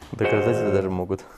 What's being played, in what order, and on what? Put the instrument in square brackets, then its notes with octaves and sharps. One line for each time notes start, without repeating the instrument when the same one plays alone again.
[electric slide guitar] F#4 G#4 C5 D#5 F#5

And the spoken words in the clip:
Доказать это даже могут.